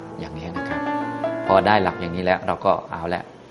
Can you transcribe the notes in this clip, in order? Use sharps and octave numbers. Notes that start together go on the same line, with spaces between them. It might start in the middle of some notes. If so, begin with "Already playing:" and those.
Already playing: A2 E3
A2
E3
A#2 C#4
D4
D4
A#2 D4
E4
A#2 F4
A#2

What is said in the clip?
อย่างนี้นะครับพอได้หลักอย่างนี้แล้ว เราก็เอาละ